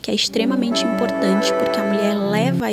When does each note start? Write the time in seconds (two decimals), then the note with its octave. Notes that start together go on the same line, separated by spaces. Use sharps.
0.24 G3 C#4
0.71 E4 A4
1.04 C#4 G4 B4
1.71 G3
2.17 C#3 F3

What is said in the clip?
que é extremamente importante, porque a mulher leva